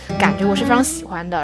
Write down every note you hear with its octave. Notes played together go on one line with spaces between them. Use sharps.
G3
G3
C#4
C#4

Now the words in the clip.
感觉，我是非常喜欢的。